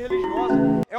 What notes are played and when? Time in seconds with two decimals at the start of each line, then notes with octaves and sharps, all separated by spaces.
0.10 F#4
0.24 E4
0.37 D#4
0.50 C#3 E3 A3 C#4